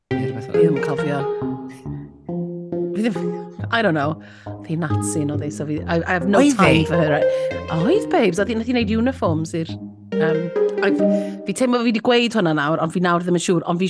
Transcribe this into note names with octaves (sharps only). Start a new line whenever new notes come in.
C3 G4
F3 G#4
A#4
F3 A#4
G#4
C3
D2
F3
F3
F3 G#4
G#2
G#2
G#2
G#2 G#4
G#2
F2
C3
F2 A#4
C5
D#3
C5
F2 C5
C5
A#4
D#3
F2
F2
G#2
G#2
G3 A#4
A#4
C5
G3 G#4
G4
D4
G3 D#4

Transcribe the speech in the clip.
Ie, rhywbeth fel Fi ddim yn cofio. I don't know. Fi Nazi no ddi, so fi... I, I have no Oedd time for her. Right? Oedd, babes. Oedd hi nath i wneud uniforms i'r... Um, I've, fi teimlo fi wedi gweud hwnna nawr, ond fi nawr ddim yn siŵr, ond fi